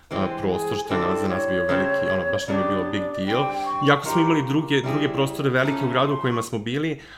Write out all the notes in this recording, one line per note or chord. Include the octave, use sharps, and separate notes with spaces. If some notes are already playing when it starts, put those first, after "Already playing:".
E3 G#3 C4 C5
G#4
G#4
D3 G3 C4 E4 A4
C#5
C#3 F#3 A3 C4
C#3 F#3 B3 D4 G4 D5
D3 G3 C4 G5
C#6
A#2 F#3 A#3 D#4 G4 C6
B5
A#5
A#5
G3 C4 E4 G#4
A2 F3 A3 C#4 E4 A#5
C6
C#6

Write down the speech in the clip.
prostor, što je na, za nas bio veliki, ono, baš nam je bilo big deal. Iako smo imali druge, druge prostore velike u gradu u kojima smo bili,